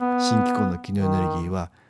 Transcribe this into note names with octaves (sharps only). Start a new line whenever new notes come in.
B3
D#3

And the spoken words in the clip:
新機構の機能エネルギーは